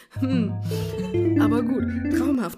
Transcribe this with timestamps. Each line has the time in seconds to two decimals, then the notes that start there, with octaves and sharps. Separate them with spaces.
0.16 G#2
0.33 F3
0.49 G#2
0.65 E3
0.71 A4
0.81 D2 A#4
0.93 A4
0.98 F#3
1.04 A4
1.14 G#2 F4
1.25 E4
1.31 G#2
1.36 D4
1.47 C#2 D4
1.58 C#2 C4
1.69 B3
1.80 F2 A#3
1.88 B3
1.96 F2 C4
2.05 D4
2.13 E4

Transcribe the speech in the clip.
hm. Aber gut, traumhaft.